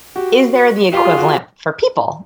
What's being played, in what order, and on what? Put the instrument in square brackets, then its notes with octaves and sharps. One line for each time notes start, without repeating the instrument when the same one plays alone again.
[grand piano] F#4 [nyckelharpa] G4
[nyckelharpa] F#4
[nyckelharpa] F4 [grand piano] G4
[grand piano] G#4
F#4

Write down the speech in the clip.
is there the equivalent for people?